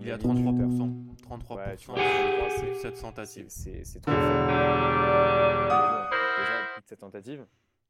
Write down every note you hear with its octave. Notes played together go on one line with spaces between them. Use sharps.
B2
G4 G#4 F#5 G#5
E1 D3
F#3 G3 D4
F#5 D#6
E4 A#4 C5